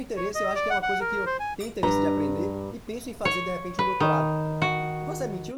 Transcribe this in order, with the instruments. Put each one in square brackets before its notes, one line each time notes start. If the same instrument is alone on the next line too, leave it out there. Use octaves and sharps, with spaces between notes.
[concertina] C#5
D#5
D5
F#5
F#5
A#4
C5
G#5
[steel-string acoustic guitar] G2 A#5
[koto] C#5
B4
D#3
F#4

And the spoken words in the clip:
interesse, eu acho que é uma coisa que eu tenho interesse de aprender, e penso em fazer, de repente, um doutorado. Você mentiu?